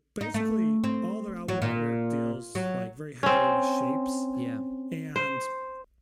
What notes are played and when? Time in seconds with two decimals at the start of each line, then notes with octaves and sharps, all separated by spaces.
0.21 D#4
0.34 A3
0.84 C4
1.48 F#3
1.62 A#2
2.55 F#3
3.23 C4 C#4
5.16 C5